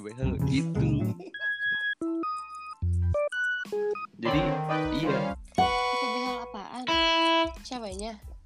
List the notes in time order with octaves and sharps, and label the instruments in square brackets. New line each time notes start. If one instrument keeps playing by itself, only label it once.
[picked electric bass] C2 F#2 C3
D#1 F2 C#3
E3
C#2 A#2 C#3 G#3
A2 F#3
[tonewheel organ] G#6
E4
D#6
F2
D5
F#6
G#4
D#6
[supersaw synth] D3 C4 [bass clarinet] D#3 [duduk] C#5 [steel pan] D5 B5 C6
[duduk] D#4 [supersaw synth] B4 [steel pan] D5 D#5 G5
[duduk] D#3 [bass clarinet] G3 [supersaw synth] C#4 F5 [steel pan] F4 C5
[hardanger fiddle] B4 C#6 [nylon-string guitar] F#5
[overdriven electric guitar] E4